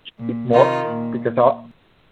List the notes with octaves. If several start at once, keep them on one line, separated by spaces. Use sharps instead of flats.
A#2
C3 D#3 D#4 F4
A#2